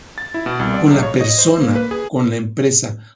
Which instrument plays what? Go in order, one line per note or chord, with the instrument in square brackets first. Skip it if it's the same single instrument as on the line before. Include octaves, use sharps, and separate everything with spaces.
[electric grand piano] A6
E4
B2
C2
D5
B1
C#5
D#5
C5
A#3
B4
G#4